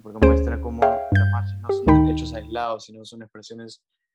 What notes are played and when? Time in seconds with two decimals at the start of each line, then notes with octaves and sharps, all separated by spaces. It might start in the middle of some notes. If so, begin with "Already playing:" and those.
0.22 D2 C#4 G#4 C5 D7
0.82 G#4 C#5 E5 F5 G5
1.12 G2 G6
1.69 G4
1.87 D2 A2 D#3 D#4 G5 B5